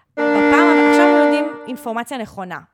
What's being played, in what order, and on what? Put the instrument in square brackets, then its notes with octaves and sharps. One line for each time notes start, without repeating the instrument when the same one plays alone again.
[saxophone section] A#3 D4